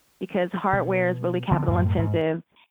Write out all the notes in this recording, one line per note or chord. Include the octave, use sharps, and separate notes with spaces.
B2
D3 F3 B3 C4
F#2 A2
G#2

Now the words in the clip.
because hardware is really capital intensive,